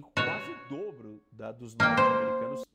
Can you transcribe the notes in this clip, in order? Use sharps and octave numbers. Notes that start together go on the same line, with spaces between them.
F#4 C#5
A#3 G5
C5